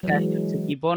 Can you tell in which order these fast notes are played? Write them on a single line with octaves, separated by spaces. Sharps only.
F#3 E3 G#3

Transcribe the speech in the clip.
que ese equipo